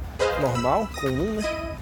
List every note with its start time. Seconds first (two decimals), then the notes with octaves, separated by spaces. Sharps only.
0.19 G#4 B4 C5 D#5 F5
0.55 B5 E6
0.94 D#6 A#6
1.41 E4 D#5 D#7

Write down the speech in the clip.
normal, comum, né?